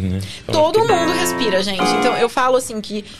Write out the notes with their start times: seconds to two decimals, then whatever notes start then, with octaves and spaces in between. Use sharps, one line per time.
0.89 F2 D#4 E4 C#5
1.79 A#1 E3 G3 G#4 F5 F#5 C6 D6